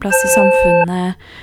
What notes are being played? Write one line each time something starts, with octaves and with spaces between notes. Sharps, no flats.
C5 A5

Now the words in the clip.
plass i samfunnet,